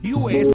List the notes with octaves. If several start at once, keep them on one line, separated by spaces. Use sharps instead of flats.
A#2
A#3 C#4 G#4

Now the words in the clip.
US